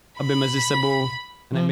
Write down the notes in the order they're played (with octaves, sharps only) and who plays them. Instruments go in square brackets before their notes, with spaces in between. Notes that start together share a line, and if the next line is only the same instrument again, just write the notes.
[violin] B5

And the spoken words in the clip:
aby mezi sebou, nevím, hmm.